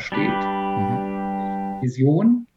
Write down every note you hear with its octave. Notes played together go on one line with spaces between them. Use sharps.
G3 D4 G4 B4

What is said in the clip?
steht. Mhm. Vision,